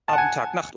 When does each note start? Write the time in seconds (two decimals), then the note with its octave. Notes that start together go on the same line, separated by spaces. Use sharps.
0.08 A5
0.13 F#5
0.18 G#5